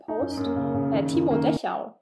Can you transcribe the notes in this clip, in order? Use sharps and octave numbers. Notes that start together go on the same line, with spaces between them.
D#4
F#2 C#4
C#4
F#2
A#3
C#3
C#3
D#3
F#2
D#3 A#3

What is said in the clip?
Post, äh, Timo Dechau,